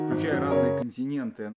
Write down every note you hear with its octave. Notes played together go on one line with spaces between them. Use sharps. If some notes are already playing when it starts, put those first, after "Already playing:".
Already playing: D#3 F#4 A#4
G#1
F#2
C#3 A#4 C#5